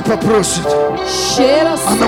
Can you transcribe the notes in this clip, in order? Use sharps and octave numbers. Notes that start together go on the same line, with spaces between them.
D3
B3